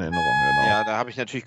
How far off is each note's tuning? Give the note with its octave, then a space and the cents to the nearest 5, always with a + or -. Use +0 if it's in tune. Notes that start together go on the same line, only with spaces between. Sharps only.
G#5 +25